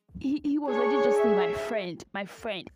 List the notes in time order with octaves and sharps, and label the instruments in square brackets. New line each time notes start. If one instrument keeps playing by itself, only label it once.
[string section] D4 C#5 C#6 [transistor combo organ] G#4
[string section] E5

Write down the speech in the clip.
he, he was legit just saying my friend my friend.